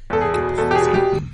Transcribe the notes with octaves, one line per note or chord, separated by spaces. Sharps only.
E2 A4
G#4
B2
E2 A4
G4
G#4
B2
G4